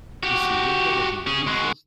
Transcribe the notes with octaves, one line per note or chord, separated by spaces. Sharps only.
F#4 G4
C#4 G#4
G#3 F#4